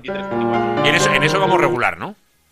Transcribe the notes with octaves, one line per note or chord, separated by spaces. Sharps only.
G3
A#2
G#3 F5
D3 D5
G3 C5
D#3
F3 A#4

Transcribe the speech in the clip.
la 23-24. Y en eso, en eso vamos regular, ¿no?